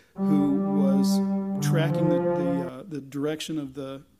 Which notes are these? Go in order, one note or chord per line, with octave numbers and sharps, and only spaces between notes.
G3
G3
D3
F3